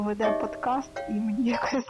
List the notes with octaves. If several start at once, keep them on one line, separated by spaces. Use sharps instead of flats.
D#4 G4 G#4 C#5 D#5 E5
C#5 F5 G5
D5 G#5 A#5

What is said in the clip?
веде подкаст, і мені якось